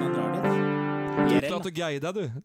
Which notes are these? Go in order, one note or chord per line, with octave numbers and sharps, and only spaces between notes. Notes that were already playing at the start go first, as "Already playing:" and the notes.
Already playing: D3 F3 C4 F4 C5
D3 G3 D4
D3 G3 D4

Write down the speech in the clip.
man drar dit. Du er klar til å guide, deg, du.